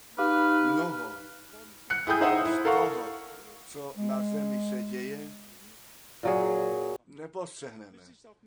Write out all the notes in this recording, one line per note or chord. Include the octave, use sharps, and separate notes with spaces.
D#4 G4 B4 F5 D6 F6
F#6 C#7
E4 G#4 G5 D#6 G6
D#4 C5 E5 F#5 D#6
E4
A4 A#4 F5 F#5 C#6
G#3
A#2 F#3 G#4